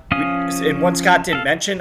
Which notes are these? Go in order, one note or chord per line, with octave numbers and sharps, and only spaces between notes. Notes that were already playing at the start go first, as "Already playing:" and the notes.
F3 C#4 F5 D#6
A4 F5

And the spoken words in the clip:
we and one Scott didn't mention